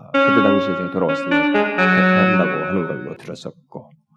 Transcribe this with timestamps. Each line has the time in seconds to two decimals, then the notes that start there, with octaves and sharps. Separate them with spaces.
0.14 C#4
1.09 C#4
1.31 D4
1.54 G#3
1.78 F#3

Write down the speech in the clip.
그때 당시에 제가 돌아왔을 때는 한다고 하는 걸로 들었었고